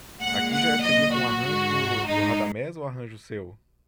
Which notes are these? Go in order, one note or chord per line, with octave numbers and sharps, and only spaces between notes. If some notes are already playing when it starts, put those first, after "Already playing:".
A#2 G#3 F#5
F#5
A#2 F#3 D#5
F#4
G#2 G#3
G#2 G#3 D#4